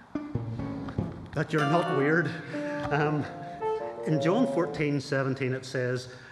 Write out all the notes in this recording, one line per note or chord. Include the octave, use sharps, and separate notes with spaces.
D4
A2
D1 G#1 A2 C#4
G2 E3
D5 F5
D#4
F#4
C4
D4
F3
A4
A#2
A#2
C#3
D3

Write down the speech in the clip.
that you're not weird. Um, in John 14, 17, it says,